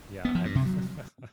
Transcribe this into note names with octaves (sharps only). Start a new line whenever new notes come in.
B3
F3
G2
C3
F#3